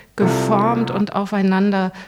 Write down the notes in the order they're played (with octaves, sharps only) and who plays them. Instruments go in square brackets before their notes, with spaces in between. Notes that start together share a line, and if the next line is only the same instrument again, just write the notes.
[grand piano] C2 C3 F4 A4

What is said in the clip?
geformt und aufeinander